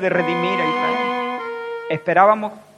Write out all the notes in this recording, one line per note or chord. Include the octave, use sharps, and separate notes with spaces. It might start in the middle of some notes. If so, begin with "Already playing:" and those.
B3 C6
A#4